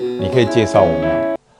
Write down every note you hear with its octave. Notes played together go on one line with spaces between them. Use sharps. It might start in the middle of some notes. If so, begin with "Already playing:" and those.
Already playing: B2
C#4
G#3
E4
E2 C#4
E4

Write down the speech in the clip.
你可以介绍我吗？”